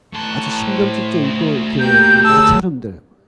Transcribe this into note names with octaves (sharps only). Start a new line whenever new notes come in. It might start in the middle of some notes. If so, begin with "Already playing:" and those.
A2 A5 C6 C#6 F#6
C5
A3 F#4
A#3 G4 A#4 G6
D3 G#4 A#4 C#5 A5 E6